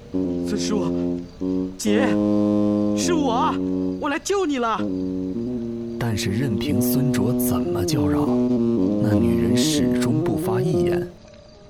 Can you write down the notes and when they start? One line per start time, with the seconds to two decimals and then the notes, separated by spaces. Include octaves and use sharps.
0.13 F#2
0.24 F2
0.71 F2
1.40 F#2
1.86 G#2
3.02 F2
3.48 F#2
4.78 G#2
4.87 F#2
5.34 A#2
5.46 B2
5.58 A#2
6.65 D3
6.72 B2
7.65 F3
7.89 D#3
7.96 D3
8.26 B2
8.49 B2
8.57 A#2
8.77 F#2
8.88 G#2
9.11 G#2
9.19 A#2
9.49 B2
9.63 D#3
9.72 D3
9.81 B2
10.11 D#3
10.21 F3
10.31 D#3
10.42 F#3
10.64 F#3
10.73 F3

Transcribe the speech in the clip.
：“孙叔，姐，是我，我来救你了！”但是任凭孙卓怎么叫嚷，那女人始终不发一言，